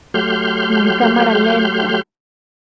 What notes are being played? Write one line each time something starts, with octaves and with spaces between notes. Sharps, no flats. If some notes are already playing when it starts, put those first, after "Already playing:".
F#3 A3 G4 C6 F6 G6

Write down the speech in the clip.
como en cámara lenta,